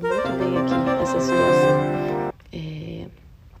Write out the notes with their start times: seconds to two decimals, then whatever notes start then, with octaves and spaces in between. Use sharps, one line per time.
0.04 A#4
0.10 C5
0.18 D5
0.25 C3 F5
0.40 C3 D5
0.55 C4 D5
0.71 C4 F5
0.86 C4 D5
1.01 C4
1.06 C5
1.16 C3
1.27 F3 C5
1.47 D3
1.62 G4
1.78 G3
1.94 G3
2.09 A#3